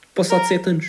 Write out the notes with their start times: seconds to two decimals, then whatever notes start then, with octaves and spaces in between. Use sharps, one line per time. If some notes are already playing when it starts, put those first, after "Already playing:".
0.30 A#4